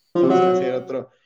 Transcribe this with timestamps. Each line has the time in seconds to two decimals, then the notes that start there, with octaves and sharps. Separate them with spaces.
0.15 F3
0.23 C3
0.30 F#3